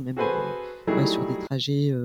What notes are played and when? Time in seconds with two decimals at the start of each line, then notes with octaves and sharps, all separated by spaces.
0.16 F#4 G#4 A4 B4 C5 G#5
0.87 F#3 G3 A3 D#4 E4 G#4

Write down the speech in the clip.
même sur des trajets